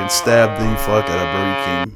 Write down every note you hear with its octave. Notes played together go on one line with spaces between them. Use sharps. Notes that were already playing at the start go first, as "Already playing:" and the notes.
Already playing: F3
D#3
C#3